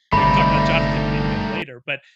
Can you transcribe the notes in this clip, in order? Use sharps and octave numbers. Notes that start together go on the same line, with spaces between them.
G1 C3 G3 A3 D#4 D5 B5